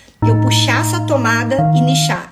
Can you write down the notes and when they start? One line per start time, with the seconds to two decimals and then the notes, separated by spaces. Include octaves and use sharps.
0.22 A2 D#4
1.59 D#3 F5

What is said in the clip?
eu puxar essa tomada e nichar.